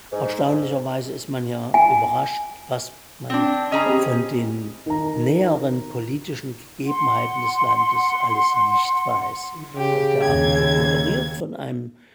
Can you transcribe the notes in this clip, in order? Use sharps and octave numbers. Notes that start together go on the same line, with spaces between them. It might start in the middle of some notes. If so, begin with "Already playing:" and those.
G#2
G#5
C4 D4
C#4 G#4 D#5 A#5
C4 G4
D#3 A#5
F#5 C6
C#3 G4
D#2 G#6